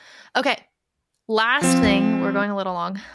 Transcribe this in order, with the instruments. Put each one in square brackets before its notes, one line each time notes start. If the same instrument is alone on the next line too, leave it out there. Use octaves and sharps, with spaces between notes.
[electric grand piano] F3 C4